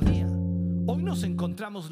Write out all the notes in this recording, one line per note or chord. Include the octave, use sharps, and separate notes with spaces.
F#2 F3